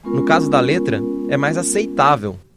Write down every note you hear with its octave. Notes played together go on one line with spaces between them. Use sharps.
G#3 B3 C#4 F4 A#4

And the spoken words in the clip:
No caso da letra, é mais aceitável